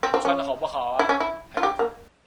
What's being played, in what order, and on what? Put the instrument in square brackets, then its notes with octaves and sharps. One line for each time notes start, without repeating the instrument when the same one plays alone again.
[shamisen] C4
C4
C#4
E4
C#4
E4
F4
G4
A#3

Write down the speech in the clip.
穿的好不好啊，还得管。